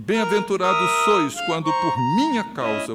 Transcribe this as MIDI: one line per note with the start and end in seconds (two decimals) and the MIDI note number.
0.12 0.44 70
0.63 1.22 70
0.63 1.22 76
0.63 1.22 87
1.34 1.53 77
1.65 1.92 72
1.65 1.92 82
1.65 1.92 85
1.95 2.49 82
2.58 2.84 61
2.58 2.84 64
2.58 2.84 75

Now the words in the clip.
bem-aventurados sois quando por minha causa